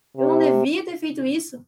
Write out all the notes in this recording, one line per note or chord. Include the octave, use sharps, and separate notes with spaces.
C3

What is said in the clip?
Eu não devia ter feito isso.